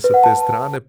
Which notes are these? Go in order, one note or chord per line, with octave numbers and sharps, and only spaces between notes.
B4
F#5
A5